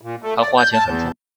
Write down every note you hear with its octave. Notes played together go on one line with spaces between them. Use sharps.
A#2
A3
D5
G6
A5
E2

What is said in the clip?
他花钱很冲，